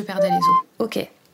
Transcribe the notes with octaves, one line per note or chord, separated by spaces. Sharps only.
D5
G5
C6